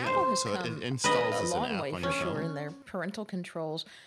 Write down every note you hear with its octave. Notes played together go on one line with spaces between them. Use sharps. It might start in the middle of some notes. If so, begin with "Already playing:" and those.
C5
B4 D#5
C#4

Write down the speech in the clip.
Apple has so come it installs a, a as long an app way on for your sure phone. in their parental controls,